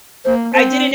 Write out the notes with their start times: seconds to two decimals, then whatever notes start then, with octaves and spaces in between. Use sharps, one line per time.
0.25 A#3 C5
0.54 C4 C5